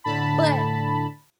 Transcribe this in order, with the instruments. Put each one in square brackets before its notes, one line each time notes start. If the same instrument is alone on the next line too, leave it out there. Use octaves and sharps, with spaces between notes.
[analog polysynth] A2 D3 A5 B5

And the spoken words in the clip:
But